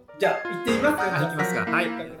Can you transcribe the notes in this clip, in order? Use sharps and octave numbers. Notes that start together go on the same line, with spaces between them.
D#5 A5 G#6 C7
F4
A#1 E2 G2 G#4 C5 D#6
D5 F#5 A#5 D#6 F6 G6
F3 F#3 A#4 F#5 A#6 B6
A#3 E4